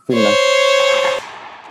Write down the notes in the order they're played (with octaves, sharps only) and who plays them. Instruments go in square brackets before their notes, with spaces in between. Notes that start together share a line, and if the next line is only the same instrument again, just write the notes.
[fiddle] C5 C#5